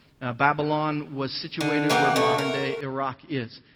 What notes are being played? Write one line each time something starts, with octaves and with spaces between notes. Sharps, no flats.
D3
E3 A#3 G4 F#5
B2 A3
A#4